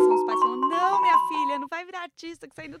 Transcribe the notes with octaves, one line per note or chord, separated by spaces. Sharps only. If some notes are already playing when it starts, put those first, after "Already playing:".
Already playing: D#4 F#4 B4
A#5
C#6
C6
C6
C#6
C6
B5
B5
C6
B5